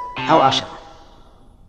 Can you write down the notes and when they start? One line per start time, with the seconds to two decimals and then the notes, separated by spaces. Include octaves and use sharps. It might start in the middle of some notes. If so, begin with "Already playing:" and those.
Already playing: B5
0.18 C3 A5
0.32 F5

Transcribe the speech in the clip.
أو عشرة.